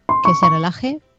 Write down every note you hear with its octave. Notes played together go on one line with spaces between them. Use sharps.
C6
C#6
C#6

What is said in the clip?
que se relaje,